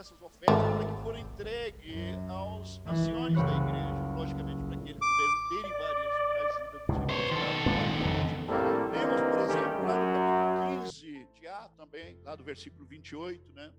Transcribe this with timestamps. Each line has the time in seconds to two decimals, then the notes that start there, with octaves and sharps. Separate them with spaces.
0.48 G#1 A3
1.90 F#2
2.87 E3
3.35 F#1 C#2 G3 C#5 B5 F#6
5.02 D6
5.64 D5
6.89 C#2 G2 B2
7.09 B2 C5 C#5
7.31 D#3 A4
7.66 A#2 G#3 B3
8.01 F2 C#3 B3
8.48 A#1 A2 G3 A#3 C4 A4
8.93 D3 E3 G3 A#3 C4 D#4
9.47 G2 D#3 A3 C#4 G4
9.80 F#2 F#3